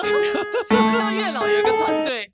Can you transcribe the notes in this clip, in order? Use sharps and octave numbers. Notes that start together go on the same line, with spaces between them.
G#4
A3
G#4
A4
D#4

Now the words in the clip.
什么叫月老有一个团队？